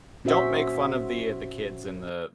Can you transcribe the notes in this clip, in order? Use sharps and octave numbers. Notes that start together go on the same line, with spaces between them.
A#2 C#4 F#4 C5 E5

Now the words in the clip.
Don't make fun of the the kids in the